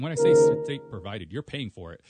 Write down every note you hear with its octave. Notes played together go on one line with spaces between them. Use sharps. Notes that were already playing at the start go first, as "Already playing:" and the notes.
D#2 C#3 F3 A#4